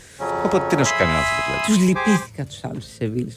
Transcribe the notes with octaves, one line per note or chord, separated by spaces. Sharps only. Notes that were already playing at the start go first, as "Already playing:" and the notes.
F2 C#3 F#3 C#4
E5 G#5 B5 C6 D#6 E6
G4 G#4 C5 G#5 D6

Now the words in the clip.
Οπότε τι να σου κάνει ο άνθρωπος δηλαδή; Τους λυπήθηκα τους άλλους της Σεβίλης.